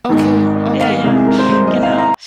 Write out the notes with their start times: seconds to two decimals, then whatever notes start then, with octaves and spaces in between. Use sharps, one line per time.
0.09 G#1 G#2 D#3 G#3
0.56 D#5
0.80 F5
1.03 C2 C3 G#3 G#4
1.15 G#4
1.27 A#4
1.39 C5
1.52 C5
1.67 D#5
1.83 F5
1.98 A#5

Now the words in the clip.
Okay, okay. Ja, ja, mhm. genau.